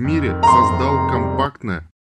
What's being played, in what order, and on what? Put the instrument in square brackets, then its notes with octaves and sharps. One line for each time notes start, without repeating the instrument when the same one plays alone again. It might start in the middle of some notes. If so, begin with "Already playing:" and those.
[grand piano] F2
D#3
[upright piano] A#5
[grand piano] F2 [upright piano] C6
[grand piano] F2
C3
G3